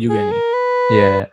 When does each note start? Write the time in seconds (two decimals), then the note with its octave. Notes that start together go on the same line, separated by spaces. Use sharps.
0.09 G#4
0.31 A#4
0.53 B4